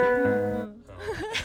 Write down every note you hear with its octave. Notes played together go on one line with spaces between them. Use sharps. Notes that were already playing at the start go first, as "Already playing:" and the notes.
Already playing: B3 B4
G#2